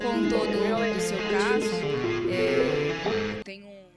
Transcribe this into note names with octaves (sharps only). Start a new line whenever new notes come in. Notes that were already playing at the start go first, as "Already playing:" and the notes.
Already playing: G#3
E4
B4
A4
G#3
F3 A4
G#3 A4
G#4
G#4
A4
G#3 A4
F3
D3 G#4
B2
A2 F4
F4
B2
A4
C3 G#4
A4
B4
D3
A4
E3
F2
G#2 A4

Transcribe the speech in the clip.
contou do, do seu Tá caso, é, eu tenho.